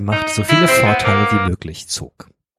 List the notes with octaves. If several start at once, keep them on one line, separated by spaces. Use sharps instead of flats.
D#4
E4
C4
B3
A#3